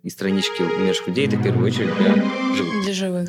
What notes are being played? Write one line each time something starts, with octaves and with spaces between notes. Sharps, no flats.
G#4 A#4
G#2 B2
G3 G#3 A#3 B4 D#5
C4 C6 D6
C6 C#6 G#6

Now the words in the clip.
и странички умерших людей, это в первую очередь для живых. Для живых.